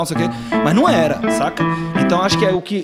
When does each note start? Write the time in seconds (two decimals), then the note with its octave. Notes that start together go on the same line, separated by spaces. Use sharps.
0.16 A#2
0.52 A3 E4
0.88 A#2
1.24 A3 E4
1.60 E3
1.95 G3 C4 E4
2.31 E3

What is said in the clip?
não sei o quê. Mas não era, saca? Então acho que é o que.